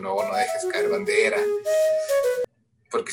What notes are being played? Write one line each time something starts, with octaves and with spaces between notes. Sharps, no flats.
E5
F#5
E5
F#4
F#4
G#4
G#4
G#4
D#5
C#5
B4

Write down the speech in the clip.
no, no dejes caer bandera. Porque